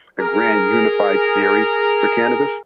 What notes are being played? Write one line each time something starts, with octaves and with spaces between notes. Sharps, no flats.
G#4 A#4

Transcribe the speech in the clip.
a grand unified theory for cannabis